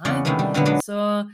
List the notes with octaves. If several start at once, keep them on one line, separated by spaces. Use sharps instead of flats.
E2 C#3 C#4 D5 D#5 F#5
C3 D#3 G#3 A3 B3
G3
A#2 D3 F#3 G#3 B3
F#3 G#3 B3 D4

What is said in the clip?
her, så